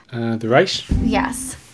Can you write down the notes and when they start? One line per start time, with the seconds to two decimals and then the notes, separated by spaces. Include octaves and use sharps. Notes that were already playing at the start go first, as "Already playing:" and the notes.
0.91 C4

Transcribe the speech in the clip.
Uh, the Reich? Yes.